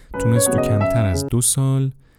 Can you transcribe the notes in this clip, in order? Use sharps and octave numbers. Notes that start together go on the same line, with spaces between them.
F#2 B4
C#5
C#3 F#3 B3
D#5
F#2 E5
C#3